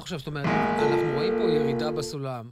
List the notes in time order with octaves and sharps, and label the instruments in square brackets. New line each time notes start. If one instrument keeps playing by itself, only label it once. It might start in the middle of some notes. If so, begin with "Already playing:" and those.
[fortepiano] A1 G#3 [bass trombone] A#3
[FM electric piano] F4 A4
[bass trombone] A#3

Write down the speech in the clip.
חושב, זאת אומרת, אנחנו רואים פה ירידה בסולם,